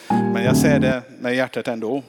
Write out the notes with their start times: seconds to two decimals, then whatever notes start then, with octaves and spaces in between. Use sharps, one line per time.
0.10 A#2 G3 G#5
0.45 F2 D3 F#3 A3